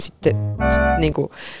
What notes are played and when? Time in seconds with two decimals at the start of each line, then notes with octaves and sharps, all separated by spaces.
0.23 G#2
0.59 C2 A3 D5 F#5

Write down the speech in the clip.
sitten, niin kuin,